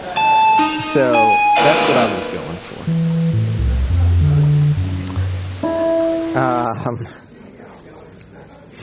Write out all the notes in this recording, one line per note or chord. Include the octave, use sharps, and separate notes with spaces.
A5
D#4
G#5
A#3 E4 A#4 B4 D5 F5
E3
A2
C2
F2
D3
F#2
E4